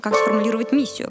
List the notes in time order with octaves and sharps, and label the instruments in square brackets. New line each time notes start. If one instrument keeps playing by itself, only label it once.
[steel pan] A4 C5 D5 C#6